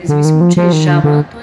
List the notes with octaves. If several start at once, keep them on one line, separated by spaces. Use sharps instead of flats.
D3
D#3
F3
F3
D#3
D3
D3